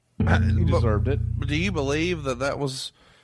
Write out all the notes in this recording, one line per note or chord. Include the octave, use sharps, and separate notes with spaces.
A#1 F2 A3